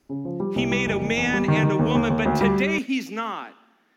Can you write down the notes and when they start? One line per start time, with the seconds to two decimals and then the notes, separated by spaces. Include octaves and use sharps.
0.09 C#3
0.25 F3
0.40 G3
0.56 C2
0.71 G3
0.86 F#1
1.02 F#1
1.17 E2
1.34 G3
1.48 D#3
1.63 D#3
1.79 D#2
1.95 D#2
2.10 D#2
2.26 D2
2.41 G3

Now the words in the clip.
He made a man and a woman, but today he's not.